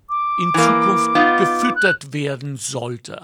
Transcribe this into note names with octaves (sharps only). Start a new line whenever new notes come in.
D6
E3 A#3
B3 D#4 F4
F#6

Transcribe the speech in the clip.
in Zukunft gefüttert werden sollte.